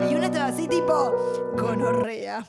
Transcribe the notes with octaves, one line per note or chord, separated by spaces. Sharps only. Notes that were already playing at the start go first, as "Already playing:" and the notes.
Already playing: B2 F#3 D5
B4
B4
A#4
A#2 F#3 B4
B4
B4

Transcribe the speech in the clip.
Y una estaba así, tipo, gonorrea.